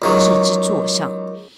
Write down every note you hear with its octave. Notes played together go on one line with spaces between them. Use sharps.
C#2 D#3 F#3